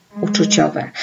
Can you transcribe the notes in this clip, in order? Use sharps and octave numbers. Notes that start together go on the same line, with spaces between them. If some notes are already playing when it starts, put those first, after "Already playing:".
G#3